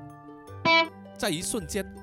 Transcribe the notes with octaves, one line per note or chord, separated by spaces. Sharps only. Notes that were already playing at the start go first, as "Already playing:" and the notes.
E4